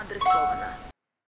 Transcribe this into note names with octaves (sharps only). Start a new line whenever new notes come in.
F#5 C#6 E6